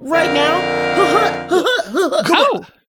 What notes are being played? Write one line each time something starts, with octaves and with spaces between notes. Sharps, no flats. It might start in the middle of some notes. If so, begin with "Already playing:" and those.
F2 D3 D#3 A#4 F5